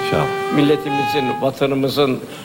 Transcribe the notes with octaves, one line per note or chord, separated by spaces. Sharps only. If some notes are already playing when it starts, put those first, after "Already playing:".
Already playing: G4
G#4